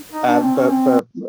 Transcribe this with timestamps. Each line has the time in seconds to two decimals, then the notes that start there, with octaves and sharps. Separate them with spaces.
0.12 D#4
0.27 D4
0.41 C4
0.55 C#4
0.69 C4